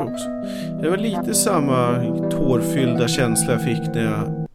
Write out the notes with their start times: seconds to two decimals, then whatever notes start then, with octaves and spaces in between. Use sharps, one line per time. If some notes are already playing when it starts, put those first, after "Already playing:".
0.07 B3 D#5
0.14 E5
0.21 B3 D#5
0.43 G3
0.61 E3
0.79 G3
0.96 G3
1.16 B3
1.34 G3
1.51 B3
1.69 E3
1.87 G3
2.05 E3
2.23 G3
2.41 E3
2.60 E3
2.77 E3 D#5
2.87 E5
2.96 D#3 F#5
3.13 C4 F#5
3.31 A3 G5
3.49 D#3 F#5
3.68 D#3
3.86 C4
4.04 D#3
4.22 D#3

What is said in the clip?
det också. Det var lite samma tårfyllda känsla jag fick när jag